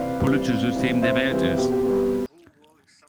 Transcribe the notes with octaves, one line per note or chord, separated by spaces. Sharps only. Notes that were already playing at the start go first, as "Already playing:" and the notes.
Already playing: C3 E3 C4 B4 D5 F5
E3 G3 C4
C3
E3 G3 C4
C3 C5 E5
E3 G3 C4
B2 G4
G4
G3 B3